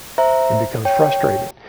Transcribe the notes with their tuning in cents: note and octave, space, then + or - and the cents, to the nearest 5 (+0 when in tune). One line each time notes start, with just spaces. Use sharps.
C5 +0 E5 +0 A#5 +0
C#5 +0 G5 +0